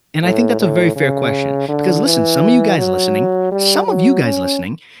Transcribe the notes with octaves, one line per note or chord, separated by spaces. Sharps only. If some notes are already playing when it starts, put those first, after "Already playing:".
A2
A2
C#3
D3
E3
F#3
G3
F#3
C#4